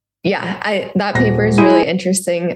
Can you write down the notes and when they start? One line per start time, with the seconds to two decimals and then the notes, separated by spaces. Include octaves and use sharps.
1.14 D#1 A#6
1.58 G#3 E4 G#4 C5 D#7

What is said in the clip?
Yeah, I, that paper is really interesting.